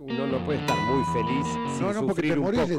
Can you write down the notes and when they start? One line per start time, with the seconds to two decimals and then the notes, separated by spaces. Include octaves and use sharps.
0.10 A#3
0.31 F2
0.50 D3
0.68 E2 B4
0.87 E2
1.07 E2
1.27 A#3
1.45 A#3
1.65 C#3